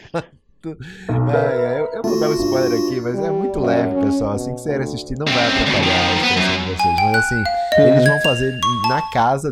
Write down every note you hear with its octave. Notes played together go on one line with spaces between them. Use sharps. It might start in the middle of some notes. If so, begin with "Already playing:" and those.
B1
A#4 B4 E5
A3 F4 F#4
G2
G3
F#2
C#4
B2
D2
F#2 C4
D2 B2
D#3 F3
B3
F#2
G#5
G5
F#6
F5
D#5
G#6
F7
C#6
A5